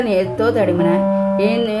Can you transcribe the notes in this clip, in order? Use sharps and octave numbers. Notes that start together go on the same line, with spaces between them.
B2
G2
G#2
B2
G#2
G3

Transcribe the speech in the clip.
నేతితో తడిమిన. ఏంది